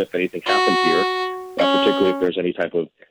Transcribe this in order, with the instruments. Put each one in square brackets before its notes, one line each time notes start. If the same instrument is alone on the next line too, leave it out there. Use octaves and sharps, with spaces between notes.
[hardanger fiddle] F#4
C#4